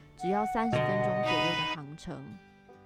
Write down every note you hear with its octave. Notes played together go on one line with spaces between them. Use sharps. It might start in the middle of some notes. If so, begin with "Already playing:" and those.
F#5
B2 D3 D#5
D#4 B4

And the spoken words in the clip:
只要三十分钟左右的航程。